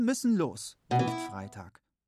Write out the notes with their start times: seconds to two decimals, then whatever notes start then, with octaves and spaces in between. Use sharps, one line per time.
0.91 B2
0.99 E3
1.08 E4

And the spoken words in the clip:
müssen los, ruft Freitag.